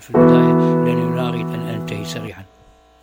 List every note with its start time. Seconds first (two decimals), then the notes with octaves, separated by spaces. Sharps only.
0.14 E3 B3 F#4 A4